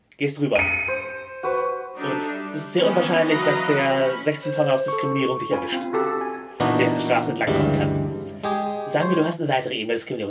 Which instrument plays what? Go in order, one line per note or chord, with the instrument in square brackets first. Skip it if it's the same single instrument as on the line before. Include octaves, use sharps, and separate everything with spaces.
[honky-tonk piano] C#7 D#7
[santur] C5
F#4 B4 C5
[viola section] F#3 D4 D#4 G4 A4 E5
G3
D#3 E3 G#3 B3 C#4
E3 F#3 B4 D#5 F5 A#5
C#4 B5
[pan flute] C5
[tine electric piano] A4 C#6
[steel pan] C#4 F4 G#5 B5
C4 F4
F#4 G4 A4
G#5
[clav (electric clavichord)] A#2 E3 B3 D4 D#4 F#4
D2 G2 C#3 E3 G3 G#3
G#3 G4 G#4
C5 C#5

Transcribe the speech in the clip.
gehst drüber. Und es ist sehr unwahrscheinlich, dass der 16 Tonner aus Diskriminierung dich erwischt, der diese Straße entlang kommen kann. Sagen wir, du hast eine weitere Ebene der Diskriminierung.